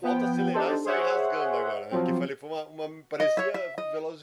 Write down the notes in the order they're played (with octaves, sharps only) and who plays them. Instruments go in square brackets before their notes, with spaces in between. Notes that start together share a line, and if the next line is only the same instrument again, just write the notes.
[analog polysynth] F3 B3 G5
D4 D#4 G4 A4 C5
G#4 C5 C#5 E5 F#5
F3 F#3 C4
[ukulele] D#5
C#5 E5
E5
D#5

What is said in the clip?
falta acelerar e sair rasgando agora, né? Que falei, foi uma, uma parecia Velozes